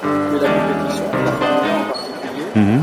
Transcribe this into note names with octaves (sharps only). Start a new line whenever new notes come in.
G2 D3
E2 G3 G#3 C#4 D4
C2 C3 D#3
D4 C5 D#5 F#5
G#3 D#4 D#5